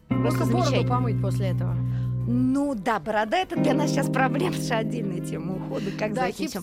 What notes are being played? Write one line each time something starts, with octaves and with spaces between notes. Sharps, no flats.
B1 C4
D#3 G3 C4 D#4 E4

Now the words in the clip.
Просто Только бороду помыть после этого. Ну да, борода это для нас сейчас проблема, это же отдельная тема ухода, как за да, этим всем.